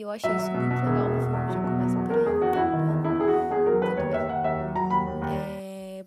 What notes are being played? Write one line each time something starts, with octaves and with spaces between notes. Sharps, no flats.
F#3 E5
F#3
B2
B2
E1
B2
B2
E2
F#3
B2
F#3
E2
E2 A#4
E2 G#4
E2 F#4
F#4
E2 E4
D#3
E2
E2 E4
E2 G#4
F#4
E2
E2 G#4
F#3 A#4
E2 B4
D#2 C#5
D#2 E5
D#2 F#5
D#2 E5
F#3
F#3 A#5
D#2 B5
D#2
D#2